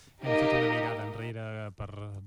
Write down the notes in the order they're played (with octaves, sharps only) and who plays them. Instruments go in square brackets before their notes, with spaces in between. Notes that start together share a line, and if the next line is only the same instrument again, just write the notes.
[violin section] A#3 D#4 G4 A#4 D#5